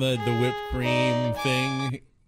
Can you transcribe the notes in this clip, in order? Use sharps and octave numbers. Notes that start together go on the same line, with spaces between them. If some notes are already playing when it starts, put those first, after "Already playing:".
G#4
D#4 D5
G#5 D6